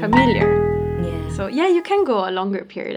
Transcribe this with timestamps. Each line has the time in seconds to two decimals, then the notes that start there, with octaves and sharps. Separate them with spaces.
0.13 E1 A#5 B6
0.41 G#4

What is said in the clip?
familiar. Yeah. So yeah, you can go a longer period.